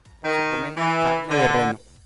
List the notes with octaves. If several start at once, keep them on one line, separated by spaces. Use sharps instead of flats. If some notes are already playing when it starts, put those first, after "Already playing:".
D#3
E3
D3